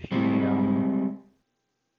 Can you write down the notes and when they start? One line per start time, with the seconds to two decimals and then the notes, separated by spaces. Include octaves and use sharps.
0.11 G3 G#3 C4